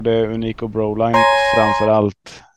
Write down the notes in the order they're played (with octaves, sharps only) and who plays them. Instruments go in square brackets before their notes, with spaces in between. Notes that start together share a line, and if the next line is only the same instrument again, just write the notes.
[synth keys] C#5 A#6 [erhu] G#5 [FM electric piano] A#5 C6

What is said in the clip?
det är Unico Broline framför allt.